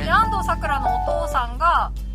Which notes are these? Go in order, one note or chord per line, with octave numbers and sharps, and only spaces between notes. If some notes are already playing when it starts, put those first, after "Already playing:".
Already playing: F#2 E3 G#3
A5
G#5
F#5
D5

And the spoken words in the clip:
で安藤サクラのお父さんが